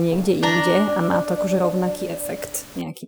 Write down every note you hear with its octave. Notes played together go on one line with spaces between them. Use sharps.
D4 D5 A#5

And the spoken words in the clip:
niekde inde a má to akože rovnaký efekt, nejaký